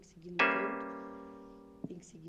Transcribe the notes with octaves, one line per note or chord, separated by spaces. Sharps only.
G3 A#3 C#4 B4 C5 E5